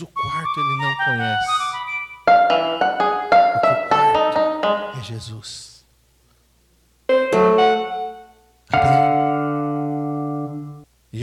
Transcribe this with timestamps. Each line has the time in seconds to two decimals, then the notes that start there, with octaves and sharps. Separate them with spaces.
0.16 C#6
0.44 D6
0.56 D6
0.79 A#5
0.99 G5
1.19 F#5
1.47 D#6
1.59 D6
1.73 B5
1.87 D7
2.27 F5
2.50 E3
2.81 F#5
3.00 G#4
3.32 F5
3.63 E5
3.91 A4
4.15 D#4
4.36 D#4
4.63 G#3
7.09 C5
7.32 F#3 A3
7.58 F#5
8.74 D3 F5 F#5